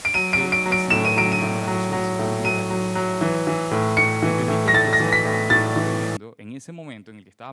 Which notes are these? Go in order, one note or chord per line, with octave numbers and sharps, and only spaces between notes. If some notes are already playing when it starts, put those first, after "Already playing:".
D7
F#3 D#7
D7
F#3
D7
F#3
D7
A2 E7
D#7
F#3 D7
D#7
A2
F#3
F#3
A2
F#3 D#7
F#3
F#3
E3
E3
A2
A2 C#7
E3
A2
A#6
A2 A6
A#6
E3
B6
A2
A2 A6
E3